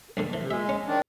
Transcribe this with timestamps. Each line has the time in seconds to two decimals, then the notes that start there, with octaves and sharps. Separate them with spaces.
0.17 A#1 G2 D3
0.33 E3
0.51 G#3 E5
0.69 C#4
0.88 D#3 D4